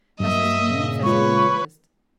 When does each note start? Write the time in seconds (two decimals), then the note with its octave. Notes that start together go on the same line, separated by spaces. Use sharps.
0.20 G2 F#3 A#3 D#5 E5
0.66 A#2 C#3
1.03 G#3 F4 B4 C#5 C#6